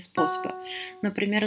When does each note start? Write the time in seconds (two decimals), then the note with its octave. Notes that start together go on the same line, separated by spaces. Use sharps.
0.17 F#4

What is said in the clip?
способы. Например,